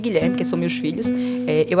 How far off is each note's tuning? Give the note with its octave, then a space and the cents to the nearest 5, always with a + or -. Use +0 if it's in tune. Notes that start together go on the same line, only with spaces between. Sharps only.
B3 +5
B3 +10